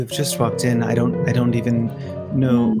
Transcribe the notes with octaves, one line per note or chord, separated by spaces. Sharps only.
F3 C#5
D5
C3 B4
A#4
F3
A4
F2 A#4
B4
C3
D5
F2
D#5
C#3 D5
F#2
D5
D#5
F#2
G#5